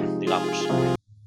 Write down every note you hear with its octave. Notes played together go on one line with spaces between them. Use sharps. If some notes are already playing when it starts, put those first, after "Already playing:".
Already playing: C3 F3 G#3 D#4
F4 G#4
C2 C3 F3